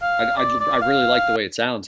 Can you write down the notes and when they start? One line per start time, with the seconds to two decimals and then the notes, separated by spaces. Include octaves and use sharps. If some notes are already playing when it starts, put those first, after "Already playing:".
Already playing: F5
0.37 D5
0.60 D5
0.82 F5